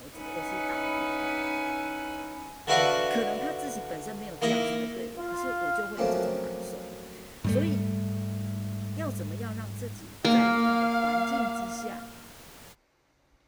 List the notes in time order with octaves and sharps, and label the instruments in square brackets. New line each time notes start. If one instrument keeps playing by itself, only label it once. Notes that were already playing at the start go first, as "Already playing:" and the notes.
[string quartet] C#4 D#4 E4 B4 F#5 G#5
[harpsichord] D3 E4 F#4 B4 F5 C#6
A#3 D#4 E4
[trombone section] F4
[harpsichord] F3 F#3 A3 A#3 C4 C#4
[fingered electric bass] G#2 G3 A3
[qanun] A#3 [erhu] F5